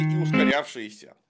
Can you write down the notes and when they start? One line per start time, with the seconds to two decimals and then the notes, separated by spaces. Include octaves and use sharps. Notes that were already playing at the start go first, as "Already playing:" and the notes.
Already playing: D#3
0.33 G#3 C4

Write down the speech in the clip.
и ускорявшиеся,